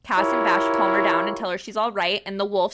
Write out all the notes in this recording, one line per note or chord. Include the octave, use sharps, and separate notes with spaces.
E4 F4 G4 A#4 C#5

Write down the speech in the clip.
Cass and Bash calm her down and tell her she's all right, and the wolf